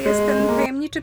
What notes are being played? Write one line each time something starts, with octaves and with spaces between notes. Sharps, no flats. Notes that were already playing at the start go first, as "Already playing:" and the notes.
G#3
G#3
A#3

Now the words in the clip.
jest ten tajemniczy